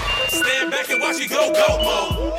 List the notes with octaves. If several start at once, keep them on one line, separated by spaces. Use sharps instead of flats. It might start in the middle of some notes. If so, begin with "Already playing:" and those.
F7
F#6
D7
D#5
F#7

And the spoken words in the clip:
Stand back and watch it go goat mode.